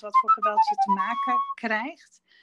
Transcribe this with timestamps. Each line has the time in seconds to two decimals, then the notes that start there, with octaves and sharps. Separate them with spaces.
0.14 C6
0.28 E6
0.42 D#6
0.57 A5
0.67 G#5
0.78 G5
0.88 B5
0.99 C#6